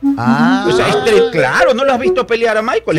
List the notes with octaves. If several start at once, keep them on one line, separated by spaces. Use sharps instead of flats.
C#4
A#3
A#3
C4
F4
F#4
G#4
A#4
C5
C5
C#5
F#4